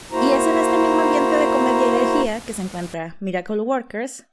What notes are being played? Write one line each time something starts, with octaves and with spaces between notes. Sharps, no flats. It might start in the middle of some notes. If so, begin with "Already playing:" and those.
A#3 E4 F#4 C5 A#5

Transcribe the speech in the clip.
Y es en este mismo ambiente de comedia y energía que se encuentra Miracle Workers